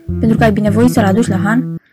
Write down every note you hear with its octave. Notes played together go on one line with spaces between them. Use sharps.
F2 F3
D3
F2 D3
D3
G#2 E3
E3
G#2 F3
G#2 E3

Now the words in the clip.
Pentru că ai binevoit să-l aduci la Han?